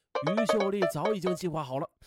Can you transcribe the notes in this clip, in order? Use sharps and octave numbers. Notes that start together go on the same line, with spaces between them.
C5 D5
C#5 D#5
D5 E5
C#5 D#5
C#5 D#5
D5 E5
C#5 D#5
C#5 D#5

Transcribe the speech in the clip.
于秀丽早已经计划好了